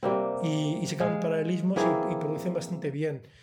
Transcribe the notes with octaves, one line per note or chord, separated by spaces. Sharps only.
C3 G3 A#3 C4
G#3 G#4 F5
E3 A#3 C4 G#4